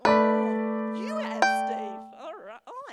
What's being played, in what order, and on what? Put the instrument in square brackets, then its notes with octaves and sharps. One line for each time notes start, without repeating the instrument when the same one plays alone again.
[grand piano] A3 D5 B5 [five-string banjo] B4
[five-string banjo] G5